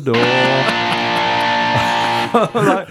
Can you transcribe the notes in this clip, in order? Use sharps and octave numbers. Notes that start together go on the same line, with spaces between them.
A#2 D4